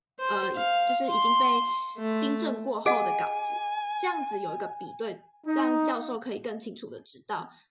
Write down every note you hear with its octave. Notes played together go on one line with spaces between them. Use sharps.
C5
F5
C6
A3
G#4 D#5 F#5 G#5
D#4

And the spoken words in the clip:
呃，就是已经被订正过后的稿子，这样子有一个比对，让教授可以更清楚的知道。